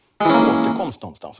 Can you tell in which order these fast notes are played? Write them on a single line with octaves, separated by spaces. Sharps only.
G#3 E3 C#4 A#3